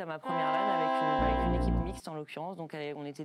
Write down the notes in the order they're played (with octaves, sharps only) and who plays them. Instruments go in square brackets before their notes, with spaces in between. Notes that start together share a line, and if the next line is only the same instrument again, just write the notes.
[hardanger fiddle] C4 E4
[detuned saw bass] A#1